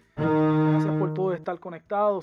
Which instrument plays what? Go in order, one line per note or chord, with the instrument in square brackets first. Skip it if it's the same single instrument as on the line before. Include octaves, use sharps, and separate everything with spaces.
[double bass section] D#3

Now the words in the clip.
Gracias por todo estar conectado.